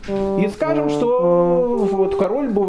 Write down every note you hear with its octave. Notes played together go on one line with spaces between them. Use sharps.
G3
D3
F3
G4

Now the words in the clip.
и скажем, что вот король